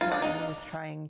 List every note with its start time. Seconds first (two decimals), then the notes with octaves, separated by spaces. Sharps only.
0.01 F4
0.12 D4
0.22 D#4